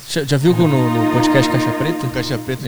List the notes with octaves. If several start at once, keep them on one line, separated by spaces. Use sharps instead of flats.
A#3 D#4 F4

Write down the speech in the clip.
Já, já viu que no, no podcast Caixa Preta? Caixa preta.